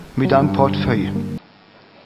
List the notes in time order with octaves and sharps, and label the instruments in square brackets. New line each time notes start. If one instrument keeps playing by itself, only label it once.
[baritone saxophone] G2 [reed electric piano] F#3
[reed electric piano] D3
A#3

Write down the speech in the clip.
mit deinem Portfolio?